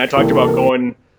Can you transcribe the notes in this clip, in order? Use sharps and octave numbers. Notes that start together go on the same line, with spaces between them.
C2 C3 E3 G3 A#3 A4
A4
A4
A#4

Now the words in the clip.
I talked about going,